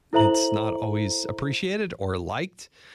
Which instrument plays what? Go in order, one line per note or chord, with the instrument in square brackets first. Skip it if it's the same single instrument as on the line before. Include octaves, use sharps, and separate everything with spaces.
[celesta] E4 A4 C5 E5 A#5 F#7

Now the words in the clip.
It's not always appreciated or liked,